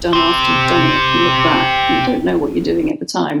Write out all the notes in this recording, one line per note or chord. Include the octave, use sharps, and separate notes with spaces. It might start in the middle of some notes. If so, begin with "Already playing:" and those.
G4 C5